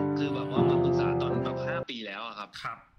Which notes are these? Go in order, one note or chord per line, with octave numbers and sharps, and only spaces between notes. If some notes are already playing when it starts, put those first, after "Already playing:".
Already playing: G2 D3 G3
E2 C3 F3
C3 G3 C4 G4 C5